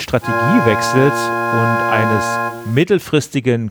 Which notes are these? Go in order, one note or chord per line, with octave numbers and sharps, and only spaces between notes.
A#2 F4 G#5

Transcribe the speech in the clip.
Strategiewechsels und eines mittelfristigen